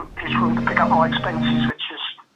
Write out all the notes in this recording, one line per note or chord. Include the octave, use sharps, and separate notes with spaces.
F2 C3 G3 A#3 D#4 G4
C5 D#5
C3 D#3 A#3 D5 F5
D#5 G5